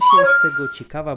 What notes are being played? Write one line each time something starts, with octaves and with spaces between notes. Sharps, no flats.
B5
C#6
C#5
F6